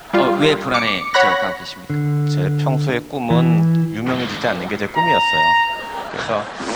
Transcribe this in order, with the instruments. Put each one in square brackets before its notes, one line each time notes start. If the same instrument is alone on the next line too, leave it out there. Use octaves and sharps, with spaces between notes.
[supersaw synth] G3 F4
D6 C#7
C#5 F#5 B5 F#6 A#6
[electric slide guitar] D3
E3
[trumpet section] A#5